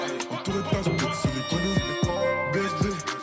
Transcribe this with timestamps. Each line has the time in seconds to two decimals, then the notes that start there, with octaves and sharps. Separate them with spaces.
0.86 A1 D2 E3 C7
1.28 D5 A#6
2.19 C5